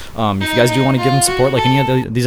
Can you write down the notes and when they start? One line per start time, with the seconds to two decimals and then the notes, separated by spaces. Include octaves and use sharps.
0.40 D#4
0.69 D#4
0.98 F4
1.27 F#4
1.56 A4